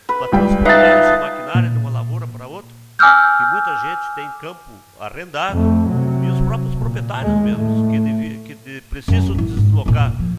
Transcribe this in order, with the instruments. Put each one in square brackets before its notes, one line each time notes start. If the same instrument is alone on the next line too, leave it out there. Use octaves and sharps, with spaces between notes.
[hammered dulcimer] B4
[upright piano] C#2 G3 G5
[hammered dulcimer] D#4 A5 [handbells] B4 E5 F5
[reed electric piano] A#2
[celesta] G#5 D6 E6 F6 G6
[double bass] F2 A3
C3 F#3
A#2
D#2 G#3
A2 A3
[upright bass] F#2
A1 E4
G#2
E2 A#2
F3